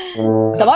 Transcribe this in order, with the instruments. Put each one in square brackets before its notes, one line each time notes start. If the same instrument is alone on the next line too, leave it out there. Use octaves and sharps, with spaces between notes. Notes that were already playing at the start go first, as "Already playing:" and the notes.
[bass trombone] A2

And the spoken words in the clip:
什么？